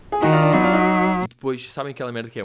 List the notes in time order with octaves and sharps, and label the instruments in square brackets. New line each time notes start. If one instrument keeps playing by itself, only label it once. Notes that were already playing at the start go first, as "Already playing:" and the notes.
[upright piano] G#4
[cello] D#3 [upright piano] D#4 F#4
[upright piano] D4 F4
D4 F4
[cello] F#3 [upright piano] B3 D#4
[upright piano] D4 F4
D#4 F#4